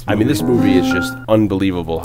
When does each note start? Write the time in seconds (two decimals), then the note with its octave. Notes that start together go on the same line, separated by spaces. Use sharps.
0.09 D#4
0.39 E2
0.58 C4
0.91 F6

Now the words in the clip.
Movie. I mean, this movie is just unbelievable.